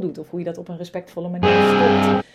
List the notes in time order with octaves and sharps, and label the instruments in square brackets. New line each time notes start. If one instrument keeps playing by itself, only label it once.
[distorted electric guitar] G2 C4 [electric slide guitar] G#4